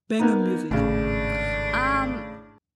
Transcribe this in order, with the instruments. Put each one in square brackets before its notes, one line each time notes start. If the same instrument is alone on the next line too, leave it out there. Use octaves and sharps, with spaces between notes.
[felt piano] A#3 B3 D#4
[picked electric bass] G#1 [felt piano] A2 C#3 [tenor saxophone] D4